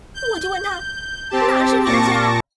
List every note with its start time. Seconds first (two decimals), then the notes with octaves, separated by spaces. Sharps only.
0.14 G6
1.30 C4 G4 A5
1.84 A#2 A5 C#6 D6 A#6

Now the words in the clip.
我就问他哪是你的家？